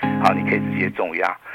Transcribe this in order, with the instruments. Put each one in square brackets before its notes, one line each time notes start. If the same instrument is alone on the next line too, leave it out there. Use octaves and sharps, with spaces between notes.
[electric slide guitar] G#2 D3 G#3 C4 G#5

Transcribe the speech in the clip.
好，你可以直接重压。